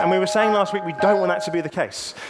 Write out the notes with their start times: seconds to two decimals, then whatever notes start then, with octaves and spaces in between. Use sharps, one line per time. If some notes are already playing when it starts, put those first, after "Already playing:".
Already playing: D#5 G#5 G6
0.40 D#5 G#5 D#6 G6
0.99 D#5 G#5 D#6 G6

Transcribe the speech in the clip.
And we were saying last week we don't want that to be the case.